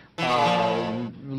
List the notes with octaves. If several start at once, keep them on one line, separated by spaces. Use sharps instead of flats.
E3
A#2
C#3
F3
F2